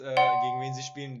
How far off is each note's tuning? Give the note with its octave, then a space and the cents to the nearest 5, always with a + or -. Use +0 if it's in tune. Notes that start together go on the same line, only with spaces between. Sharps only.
D5 +5 F#5 +20 C6 +0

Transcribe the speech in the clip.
äh, gegen wen sie spielen.